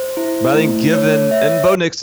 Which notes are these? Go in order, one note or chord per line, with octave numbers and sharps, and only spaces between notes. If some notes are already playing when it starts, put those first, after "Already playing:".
Already playing: C5
E4
A3
C#5
E5